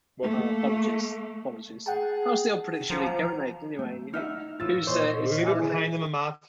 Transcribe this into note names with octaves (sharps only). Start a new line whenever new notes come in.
A3 A#3
G#4 F#5 G5 A5
F3 A#5
A3
D#4 E5 F#5 F6
A2 E3 F4 E6 A6
A#2 C5 C#5 D#5
E4 G#4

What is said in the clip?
Watford. Oh, apologies. Apologies. Okay. How's the old prediction league going, Aidan? Anyway, who's uh, is we behind them in maths?